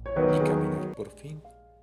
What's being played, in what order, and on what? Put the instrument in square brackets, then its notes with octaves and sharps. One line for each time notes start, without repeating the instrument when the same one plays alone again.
[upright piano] C#5
[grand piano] D#3 F#3 B3 F#4 [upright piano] B4
[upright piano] A#4
G#4